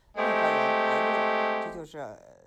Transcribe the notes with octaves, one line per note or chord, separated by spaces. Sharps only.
G#3 A3 C4 G4